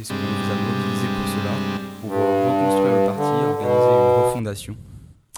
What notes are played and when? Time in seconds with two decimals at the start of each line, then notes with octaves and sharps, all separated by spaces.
0.10 G2 C3 G3 G#3 D4
2.06 G2
3.16 D3
3.60 B2